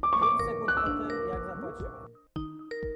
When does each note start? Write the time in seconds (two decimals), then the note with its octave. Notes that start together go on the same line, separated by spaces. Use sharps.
0.03 D6
0.13 C#6
0.22 D6
0.68 F#6
0.77 E6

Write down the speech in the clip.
5 sekund po tym, jak zapłaciłem.